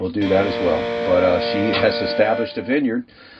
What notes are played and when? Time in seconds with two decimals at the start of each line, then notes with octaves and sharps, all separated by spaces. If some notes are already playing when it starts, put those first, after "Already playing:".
0.22 A#3 D4 F4